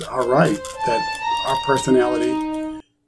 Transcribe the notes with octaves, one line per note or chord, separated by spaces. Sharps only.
C5
A5
A#5
D#4